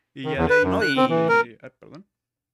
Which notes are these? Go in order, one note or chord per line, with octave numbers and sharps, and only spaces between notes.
D#3
E2
B4
F#2
F#6
C4
E3
A#4